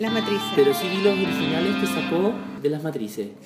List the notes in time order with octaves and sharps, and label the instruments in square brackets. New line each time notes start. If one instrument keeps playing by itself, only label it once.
[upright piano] A2 D3 [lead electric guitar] G4
[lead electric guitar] A4
G4
G4
F4
D4
F4
[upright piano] G2 C3 [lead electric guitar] D4
[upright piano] F2 A2 [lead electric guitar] D3
[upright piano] G2 C3 [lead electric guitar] F3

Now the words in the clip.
Las matrices. Pero sí vi los originales que sacó de las matrices.